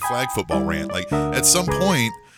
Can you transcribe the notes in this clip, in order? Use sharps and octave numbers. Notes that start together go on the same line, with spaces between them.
G5 G#5 B5 D#6
G3 E4 D5
D5
D2 D4 A#4 E5 F#5 D#6
C#2 G#4 B4 A#5 D6 G#6
A#5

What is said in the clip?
flag football rant? Like at some point